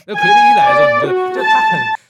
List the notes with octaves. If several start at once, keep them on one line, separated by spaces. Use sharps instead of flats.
G#5
D5
F#4
A5